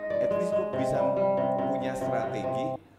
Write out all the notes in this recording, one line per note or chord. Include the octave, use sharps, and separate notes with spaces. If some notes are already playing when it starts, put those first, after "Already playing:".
Already playing: G#3 D#4
D5
G#3
G#3
C3
G3
G3
C3
C3
C3
C3
C3
C3